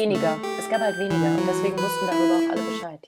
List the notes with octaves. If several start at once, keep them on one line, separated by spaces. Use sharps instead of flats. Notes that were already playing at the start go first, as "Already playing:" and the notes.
A3
G4
G6
E3
F#3
B4
E4
A3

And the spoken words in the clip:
weniger. Es gab halt weniger und deswegen wussten darüber auch alle Bescheid.